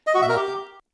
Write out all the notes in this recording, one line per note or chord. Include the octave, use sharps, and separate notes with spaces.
D#5
F#4
E5
A#4
G4